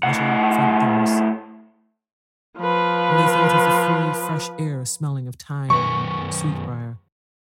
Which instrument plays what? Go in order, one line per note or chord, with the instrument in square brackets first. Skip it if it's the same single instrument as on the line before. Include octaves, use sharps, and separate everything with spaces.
[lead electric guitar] A2 F#5
[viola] F3 B4
[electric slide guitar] F#2 D#3 B4 [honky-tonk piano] C#6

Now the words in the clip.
little front doors. And they thought of the free, fresh air smelling of thyme and sweetbriar,